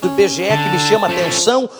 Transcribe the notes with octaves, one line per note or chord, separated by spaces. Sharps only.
C#4
D3 A5
F3 A3 C#4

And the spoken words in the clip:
do IBGE que me chama a atenção: